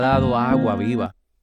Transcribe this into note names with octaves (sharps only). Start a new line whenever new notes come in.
C4
G1 A#3
D#3 C4